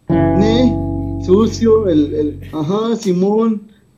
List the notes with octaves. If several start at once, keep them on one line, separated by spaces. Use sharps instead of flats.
F#1 C#3 E3